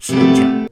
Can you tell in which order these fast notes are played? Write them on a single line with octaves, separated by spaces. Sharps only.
C3 G3 B3 A3